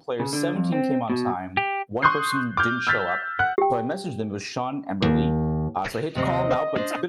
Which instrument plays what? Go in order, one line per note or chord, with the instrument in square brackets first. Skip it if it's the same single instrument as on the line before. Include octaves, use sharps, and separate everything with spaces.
[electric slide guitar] C#3
D3
F2
C4
B2
G4
[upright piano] C6 C#6 D#6 F#6 G6 C7
D6 F6 G6
E6 F6 G6 A6 B6
F#5 F#6
[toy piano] G4 G5
[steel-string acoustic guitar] D#2
[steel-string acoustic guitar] D#2 C3 C4 [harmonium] D#5
[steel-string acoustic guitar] D4 C5